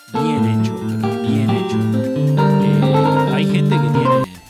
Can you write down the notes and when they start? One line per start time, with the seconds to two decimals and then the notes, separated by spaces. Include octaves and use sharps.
0.14 A#3 A4
0.37 A2
0.60 F#3
0.82 A2
1.04 A#3 G4
1.27 A2
1.48 F#3 G4
1.71 A2
1.94 C4
2.16 D3
2.37 G3 A#4
2.60 D3
2.82 C4 G4
2.94 A4
3.04 D3 A#4
3.17 A#4
3.27 G3
3.50 D3
3.71 A#3 A#4
3.94 C3 A#4
4.05 C5